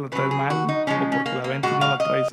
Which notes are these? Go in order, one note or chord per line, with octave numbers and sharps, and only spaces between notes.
C#3 F#3 B4
G#4
F#4
D#4
C#3 F3 G#3 C#4
C#4
A#3
A#3
A#2 G#3 F#4
F5
D#5